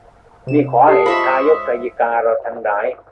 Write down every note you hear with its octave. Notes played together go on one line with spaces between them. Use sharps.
C3 E7
G#3 G4 A4 D#5 A5 C7
F4 C5 C#5 E5 B5 A#6